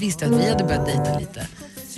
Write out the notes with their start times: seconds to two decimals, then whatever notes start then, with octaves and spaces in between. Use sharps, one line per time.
0.25 A#3
0.32 D3 B3
0.52 F#3
0.70 G1
0.90 D3